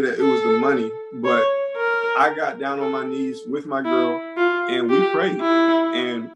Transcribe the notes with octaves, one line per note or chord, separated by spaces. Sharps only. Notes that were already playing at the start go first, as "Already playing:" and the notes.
A4
C#5
A#4
A4
E4
F4
G4
E4